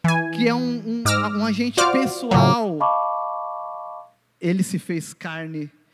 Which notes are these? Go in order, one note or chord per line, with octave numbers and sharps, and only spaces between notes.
E3 G#5
G#2 D6 E6 F6 A#6
F4 F#4 C5 D5 D6 F6
A2 C#3 F3 F#3
D#5 F5 A5 B5 C#6 D6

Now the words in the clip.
que é um, um, um agente pessoal, ele se fez carne